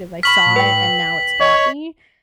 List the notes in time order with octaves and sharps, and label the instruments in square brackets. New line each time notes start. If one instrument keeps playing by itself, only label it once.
[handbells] B5 C#6 F6 [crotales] B6 F#7
[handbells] B4 G5
[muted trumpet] C#5 [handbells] D#5